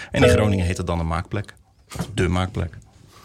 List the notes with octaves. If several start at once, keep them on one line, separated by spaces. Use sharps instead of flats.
F2 B3 A4 B4 D#5 E7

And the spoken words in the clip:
En in Groningen heet het dan een maakplek. De maakplek.